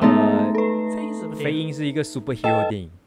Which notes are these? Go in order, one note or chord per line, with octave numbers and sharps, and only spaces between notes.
G#3 A3 B3 D#4 G#4
A4 B4
A4 D#5 G5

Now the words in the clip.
呃，飞鹰是什么电影？飞鹰是一个 superhero 电影，